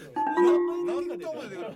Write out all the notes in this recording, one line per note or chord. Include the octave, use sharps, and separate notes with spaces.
D#4
D4
F4
G4